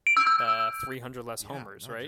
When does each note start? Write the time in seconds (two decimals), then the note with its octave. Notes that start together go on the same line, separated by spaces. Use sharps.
0.07 D7
0.17 E6
0.27 E6